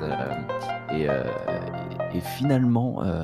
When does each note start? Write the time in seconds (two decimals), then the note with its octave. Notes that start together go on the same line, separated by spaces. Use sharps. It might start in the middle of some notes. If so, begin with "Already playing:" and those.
Already playing: A#2 G3
0.11 G5
0.31 F5
0.49 C5
0.63 G5
0.69 F5
0.89 F5
1.09 D#5
1.28 C5
1.47 F2 C3 F3 D#5
1.74 F5
2.00 D#5
2.25 G5
2.44 F5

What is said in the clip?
Euh, euh, et, finalement,